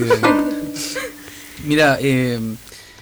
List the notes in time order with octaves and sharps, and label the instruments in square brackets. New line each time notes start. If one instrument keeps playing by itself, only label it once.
[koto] D4 D#4 B4 C5